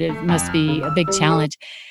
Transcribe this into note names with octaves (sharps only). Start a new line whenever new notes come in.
A3
F2
F6
C#3
E6
G3
A4